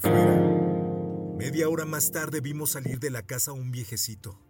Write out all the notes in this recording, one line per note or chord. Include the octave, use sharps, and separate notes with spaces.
F2 G#2 D3 D#3 F3